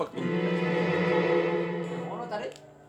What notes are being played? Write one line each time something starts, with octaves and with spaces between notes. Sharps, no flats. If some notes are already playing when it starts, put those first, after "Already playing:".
D#3 F3 F#3 A4 B4